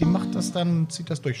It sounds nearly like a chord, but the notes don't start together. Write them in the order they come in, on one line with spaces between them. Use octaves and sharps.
D4 A#3 F#3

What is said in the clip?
Die macht das dann, zieht das durch.